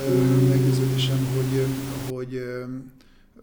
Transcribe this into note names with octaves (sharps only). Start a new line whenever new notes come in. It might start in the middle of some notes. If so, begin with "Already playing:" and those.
C3 F#3 C#4